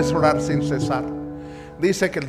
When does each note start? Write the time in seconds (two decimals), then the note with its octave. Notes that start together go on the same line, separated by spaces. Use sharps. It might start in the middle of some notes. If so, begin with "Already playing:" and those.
Already playing: D2 B3
0.21 D2
0.52 D3
0.82 D3